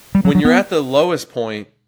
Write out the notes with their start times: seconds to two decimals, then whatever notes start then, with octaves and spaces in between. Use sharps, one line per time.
0.15 G3
0.25 F#3
0.35 F#3
0.45 B3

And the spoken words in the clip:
when you're at the lowest point,